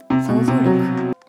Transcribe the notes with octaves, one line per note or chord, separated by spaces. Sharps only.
C3
B2
C3
F#3